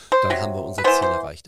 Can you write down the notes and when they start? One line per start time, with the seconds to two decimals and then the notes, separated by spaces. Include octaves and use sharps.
0.12 C5
0.30 C3 F#3
0.78 B4
0.84 E3 B3 C5
1.02 C5